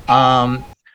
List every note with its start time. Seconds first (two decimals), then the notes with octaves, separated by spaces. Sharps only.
0.08 G#5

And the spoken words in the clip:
Um,